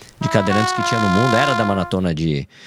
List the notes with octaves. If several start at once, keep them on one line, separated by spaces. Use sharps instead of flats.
E4
F#4
F4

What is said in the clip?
de cadeirantes que tinha no mundo, era da maratona de,